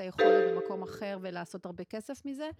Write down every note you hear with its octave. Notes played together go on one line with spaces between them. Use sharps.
D#4 G4 A4 B4 C5 F5